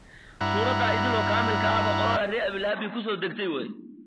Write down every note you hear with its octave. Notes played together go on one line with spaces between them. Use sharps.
G2 E4 F#5 A#5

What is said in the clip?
suuraddaa idiloo kaamilka ahba qolada ree abilahabi ku soo degtay wey